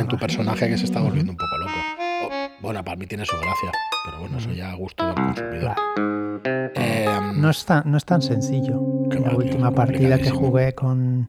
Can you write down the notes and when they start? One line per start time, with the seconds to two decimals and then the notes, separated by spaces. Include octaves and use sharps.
0.24 F#3 A#3 B3
1.40 E6
1.67 D#4
1.99 F4
2.30 C#4
3.28 D5
3.43 C6
3.73 A5
3.92 D#6
5.00 E4
5.17 C2
5.37 A#2
5.77 G#4
5.97 G#2
6.45 C3
6.77 G1
7.07 G#4
8.11 C#3 C4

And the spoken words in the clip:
en tu personaje- que se está volviendo un poco loco. O, bueno, para mí tiene su gracia, pero bueno, eso ya a gusto del consumidor. Claro. Eh, No es tan, no es tan sencillo. Va, la última partida que jugué con,